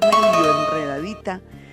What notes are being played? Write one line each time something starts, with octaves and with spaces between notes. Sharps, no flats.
E5
C#6
E5
D#5
D#5